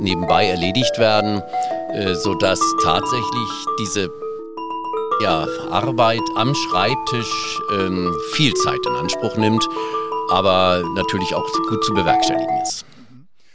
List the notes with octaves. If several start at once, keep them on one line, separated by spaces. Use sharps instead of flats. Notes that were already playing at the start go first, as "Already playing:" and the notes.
Already playing: E4
A4 A5
E5
A4 F#5
E4
E4 E5
B4 D5
E4 E5
B4 F#5
B4
B4 F#5
E4 E5
E4 E5
A4
E4 B5
E4 E6
E4 D6
A4 D6
D4 E6
B5
D4 D6
B5
D4 D6
D4 E6
A4 D6
D4
A4
A4
E4
E4 B5
E4 B5
B5
A4 E6
B4 D6
E4
B4
E4
E4
B4
E4 B5
E4 D6
E4 B5
A4 D6
E4 A5
A4 D6
E6
E4
D6
A4 E6
D6
A4
D6
E4 E6
A4
D6
A4
D4 E6
F#4
D6
F#4
B4 B5
D4
E5
B4
E4 A5
E4 D6
A4 B5
A4 D6
A4 B5
A4 D6
E4 D6
A4 D6
E4 B5
A4 B5
A4 A5
A4 B5
E4 D6
A4 E6
D6
E4 A5
E4 F#5
E5
E4
E5
E4 F#5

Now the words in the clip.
nebenbei erledigt werden. Äh, sodass tatsächlich diese ja, Arbeit am Schreibtisch ähm, viel Zeit in Anspruch nimmt, aber natürlich auch gut zu bewerkstelligen ist.